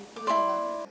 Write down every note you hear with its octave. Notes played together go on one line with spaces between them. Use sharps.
D6
E4 A4 D5 C6